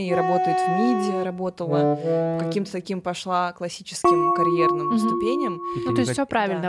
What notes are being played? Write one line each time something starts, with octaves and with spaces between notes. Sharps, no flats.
F#4
D3
E3
F4 C#6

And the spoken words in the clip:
и работает в МИДе, работала каким-то таким пошла классическим карьерным угу. ступеням. ну, то есть все правильно, да.